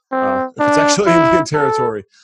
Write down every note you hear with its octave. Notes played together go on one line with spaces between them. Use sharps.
C4
D4
E4
A4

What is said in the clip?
Uh, if it's actually Indian territory,